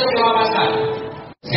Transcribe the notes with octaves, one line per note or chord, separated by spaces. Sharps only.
E4 A4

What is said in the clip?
lo que va a pasar. Se